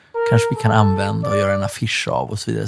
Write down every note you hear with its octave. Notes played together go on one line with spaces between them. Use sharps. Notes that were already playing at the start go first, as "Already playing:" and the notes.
A#4
A4
D5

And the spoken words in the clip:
Kanske vi kan använda och göra en affisch av och så vidare.